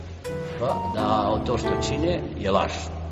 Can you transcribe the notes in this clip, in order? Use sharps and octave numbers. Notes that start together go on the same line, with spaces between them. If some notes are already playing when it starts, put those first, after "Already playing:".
D3 E3 F#3 B4
F#2 G3 A#3 A#5
C3 D#3 E3 E4
D2 B2 D#3
A3 G4